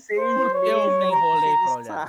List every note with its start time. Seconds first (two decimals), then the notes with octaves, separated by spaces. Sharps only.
0.18 C5
0.55 C#5
1.12 A#5